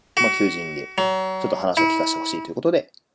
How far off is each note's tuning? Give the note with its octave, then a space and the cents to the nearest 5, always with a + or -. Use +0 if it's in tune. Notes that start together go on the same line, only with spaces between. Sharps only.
F#4 +35
F#3 +30
E4 -30